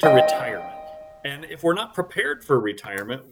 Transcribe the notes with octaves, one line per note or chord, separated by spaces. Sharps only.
D#5 G5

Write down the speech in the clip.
to retirement and if we're not prepared for retirement,